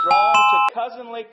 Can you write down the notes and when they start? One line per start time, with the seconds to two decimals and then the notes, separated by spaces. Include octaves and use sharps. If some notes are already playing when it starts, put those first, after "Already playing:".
Already playing: E6
0.11 G#5
0.34 C6 E7